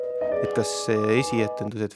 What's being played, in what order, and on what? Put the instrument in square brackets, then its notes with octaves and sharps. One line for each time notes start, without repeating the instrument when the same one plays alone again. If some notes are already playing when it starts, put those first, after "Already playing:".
Already playing: [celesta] B4 D5 [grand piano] D#5
[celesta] B4
[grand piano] D#5
[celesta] G#4 [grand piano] D5
[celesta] G#5
D6
D6
[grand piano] B4 [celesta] G#5
[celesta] D#5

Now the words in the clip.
et kas esietendused